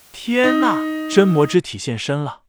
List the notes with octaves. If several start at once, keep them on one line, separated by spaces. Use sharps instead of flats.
D#4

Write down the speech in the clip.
天呐，真魔之体现身了！